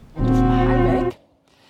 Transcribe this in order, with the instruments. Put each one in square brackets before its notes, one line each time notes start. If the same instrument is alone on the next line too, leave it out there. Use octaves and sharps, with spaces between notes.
[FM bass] D#1 [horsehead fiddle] C4 F#4